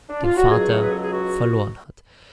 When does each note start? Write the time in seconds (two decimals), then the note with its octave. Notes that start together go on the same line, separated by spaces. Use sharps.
0.09 D4
0.23 F4
0.36 F#4
0.50 C#2 B2 F#3 G#4
0.67 C#5
0.79 B4
0.90 A4
1.00 G#4
1.11 F#4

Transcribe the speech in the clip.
den Vater, verloren hat.